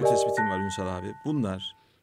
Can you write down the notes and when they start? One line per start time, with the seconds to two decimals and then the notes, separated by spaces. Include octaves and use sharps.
0.01 G4 A#4 D5 D#5 G#5
0.37 A5 F#6 A#6